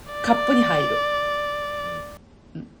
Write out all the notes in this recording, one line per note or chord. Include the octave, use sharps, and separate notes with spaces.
D5